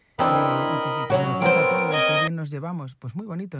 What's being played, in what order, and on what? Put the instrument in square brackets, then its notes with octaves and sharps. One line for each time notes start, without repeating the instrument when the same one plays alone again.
[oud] E3 C4 D4 [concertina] A#4 D#5 B5
[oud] F#3 C#4 F#4
[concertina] B3 A#4 [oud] C4 C5 [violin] D7
[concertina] A#4 [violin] D#5 G#6